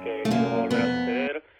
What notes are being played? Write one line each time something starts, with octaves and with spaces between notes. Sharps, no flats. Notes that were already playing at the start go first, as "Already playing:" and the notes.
Already playing: F#2
A3
F#2 A#3
F2 B3